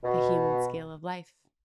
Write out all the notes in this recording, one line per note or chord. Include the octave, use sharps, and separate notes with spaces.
B2